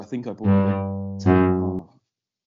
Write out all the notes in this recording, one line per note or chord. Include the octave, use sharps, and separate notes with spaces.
G2
F#2